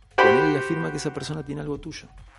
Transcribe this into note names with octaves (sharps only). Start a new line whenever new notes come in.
F#4 G4 C5 G5 B5